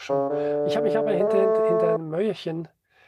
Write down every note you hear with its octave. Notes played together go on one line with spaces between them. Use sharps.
C#3
D3
G#3
A3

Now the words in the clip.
schon. Ich habe mich aber hinter, hinter einem Mäuerchen